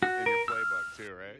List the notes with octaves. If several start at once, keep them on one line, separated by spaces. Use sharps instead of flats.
F#4
A#4
E6 F6